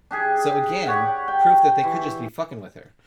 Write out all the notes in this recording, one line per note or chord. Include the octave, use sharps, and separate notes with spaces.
D4 G4 G#4
G4 C#5 F#5
G5
E3